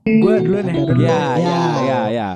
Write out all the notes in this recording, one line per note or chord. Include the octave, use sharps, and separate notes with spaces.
A3
F#4
E4
B2
B4
F4
C5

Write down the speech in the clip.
Gua duluan ya. Anda- Gua duluan. Ya, Ya. ya, ya, ya.